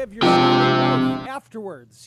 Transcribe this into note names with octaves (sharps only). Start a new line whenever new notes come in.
C3 F3 G#3 D4 G5